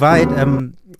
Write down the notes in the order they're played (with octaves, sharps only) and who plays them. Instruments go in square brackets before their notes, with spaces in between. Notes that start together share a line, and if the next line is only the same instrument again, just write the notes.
[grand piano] D#2 C#3 F#3 B3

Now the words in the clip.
weit. Ähm,